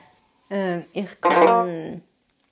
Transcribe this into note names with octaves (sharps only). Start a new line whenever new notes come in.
F3
D3
F3
E3
A#3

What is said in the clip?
äh, ich kann